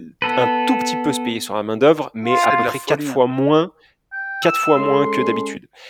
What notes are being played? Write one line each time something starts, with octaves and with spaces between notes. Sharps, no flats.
B3 A4 B4
F4
G5
E6
G#3 C#4 A4 C6